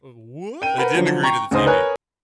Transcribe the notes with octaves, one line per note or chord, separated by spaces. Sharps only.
G5 D#7
A#4 B4 F#5 B5
D3 F3 F#3
G5 A#5 C#6
D2 C#3 D#4 C5 D#6
A#4 B4 C#5 G#5 F#6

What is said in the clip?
Uh, what? They didn't agree to the TV.